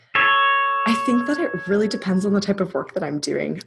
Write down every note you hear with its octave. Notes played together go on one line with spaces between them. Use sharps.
A4 C#5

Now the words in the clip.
I think that it really depends on the type of work that I'm doing.